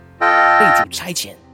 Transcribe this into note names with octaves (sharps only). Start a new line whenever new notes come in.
F4 A4 D#5 G5